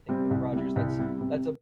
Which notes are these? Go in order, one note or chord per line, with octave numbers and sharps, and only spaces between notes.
C3 G3 C4
C2
C3 G3 E4
C2
C3 G3 E4
C3